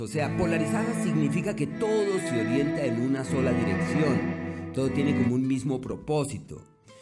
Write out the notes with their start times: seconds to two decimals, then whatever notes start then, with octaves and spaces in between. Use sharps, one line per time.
0.11 A2 E3 A3
1.68 E3 B3 E4
3.25 F#2 E3 B3
4.81 G2 F#3 B3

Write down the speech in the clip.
O sea, polarizadas significa que todo se orienta en una sola dirección. Todo tiene como un mismo propósito.